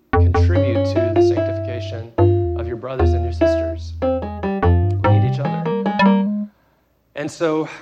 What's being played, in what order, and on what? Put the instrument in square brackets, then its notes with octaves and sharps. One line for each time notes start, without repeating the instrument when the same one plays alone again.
[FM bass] F2
F2
[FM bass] G2 [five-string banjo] C#4
[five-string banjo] C#4
E4
F4
E4
[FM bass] G2 [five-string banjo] F4
[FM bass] E2
[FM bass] E2 [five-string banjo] F4
[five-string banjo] E4
C4
G#3
G3
[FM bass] F2 [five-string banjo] F3
[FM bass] G2
[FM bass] G#2 [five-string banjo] G3
[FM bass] C3
[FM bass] E3 [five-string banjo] G#3
[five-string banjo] A#3
[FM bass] G3
[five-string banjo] G#3
[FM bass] G3
[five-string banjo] A#3
[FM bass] G#3